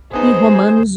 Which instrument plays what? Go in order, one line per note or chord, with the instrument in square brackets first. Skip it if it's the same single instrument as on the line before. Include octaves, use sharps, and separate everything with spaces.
[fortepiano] B3 D#4 [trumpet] G#4 [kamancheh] C5